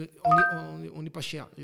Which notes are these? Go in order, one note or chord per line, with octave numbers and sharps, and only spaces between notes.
F5
D#6
G6